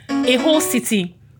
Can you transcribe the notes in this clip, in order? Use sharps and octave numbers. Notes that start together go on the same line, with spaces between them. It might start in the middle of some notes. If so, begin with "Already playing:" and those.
A#3 C#4
B3 D4
C#4 E4
D4 F#4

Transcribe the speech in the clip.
a whole city.